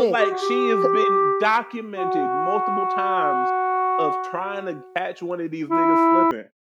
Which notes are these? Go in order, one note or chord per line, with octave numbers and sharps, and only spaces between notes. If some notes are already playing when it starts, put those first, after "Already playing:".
G4
F#4
G4
F#4
E4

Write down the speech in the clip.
But like, she has been documented multiple times of trying to catch one of these niggas slipping.